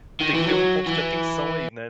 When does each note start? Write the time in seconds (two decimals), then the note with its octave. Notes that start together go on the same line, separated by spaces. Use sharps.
0.21 D#3
0.34 E3
0.48 F#3
0.86 E3